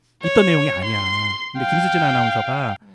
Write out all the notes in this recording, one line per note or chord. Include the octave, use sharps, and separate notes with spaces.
C#5
C6
F5 G5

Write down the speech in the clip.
있던 내용이 아니야. 근데 김수진 아나운서가